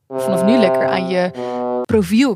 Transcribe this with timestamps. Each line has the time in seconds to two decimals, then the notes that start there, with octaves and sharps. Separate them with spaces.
0.12 C3
1.36 B2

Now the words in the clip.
vanaf nu lekker aan je profiel